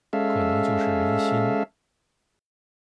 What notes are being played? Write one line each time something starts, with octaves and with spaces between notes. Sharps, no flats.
G#3 C#4 A4 E5 F5